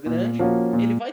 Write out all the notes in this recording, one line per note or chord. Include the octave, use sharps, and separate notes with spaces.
A#2
F3 A#3 C#4 F#4
A#2